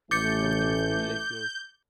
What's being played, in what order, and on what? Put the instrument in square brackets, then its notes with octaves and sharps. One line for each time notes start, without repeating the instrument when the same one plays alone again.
[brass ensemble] A1 [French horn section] E3 A3 [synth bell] D6 A6 C#7 [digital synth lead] G6